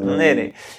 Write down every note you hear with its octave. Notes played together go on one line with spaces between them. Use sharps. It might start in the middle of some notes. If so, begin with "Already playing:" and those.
Already playing: G2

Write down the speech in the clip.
Nee, nee.